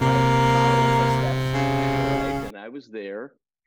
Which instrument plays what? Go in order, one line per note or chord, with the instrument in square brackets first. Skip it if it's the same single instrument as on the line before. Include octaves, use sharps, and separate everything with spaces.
[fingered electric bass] C3 [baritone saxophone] A#3
[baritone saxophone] C#3